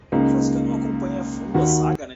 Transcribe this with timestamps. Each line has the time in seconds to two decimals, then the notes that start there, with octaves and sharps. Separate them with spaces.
0.12 C#2 C#3 A#3 D#4
1.54 D#2 D#3 A#3 F#4